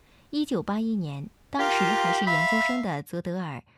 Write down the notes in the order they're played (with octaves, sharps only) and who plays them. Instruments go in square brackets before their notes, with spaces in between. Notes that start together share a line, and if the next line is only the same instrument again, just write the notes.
[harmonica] F4 A#4 F5 [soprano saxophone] G4
[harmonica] E5 F5 [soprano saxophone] B5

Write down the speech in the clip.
一九八一年。当时还是研究生的泽德尔